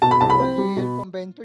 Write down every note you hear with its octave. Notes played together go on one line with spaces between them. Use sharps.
B2 A5
B5
C2 A5
B5
C4
G3
B2